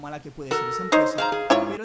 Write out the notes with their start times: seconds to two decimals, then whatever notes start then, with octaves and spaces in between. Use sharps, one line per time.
0.51 F#4 A4 A#4
0.92 D#4 C5 C#5
1.18 G#4 C5 F5 A#5
1.32 G#4
1.50 G#2 E4 F4 C#5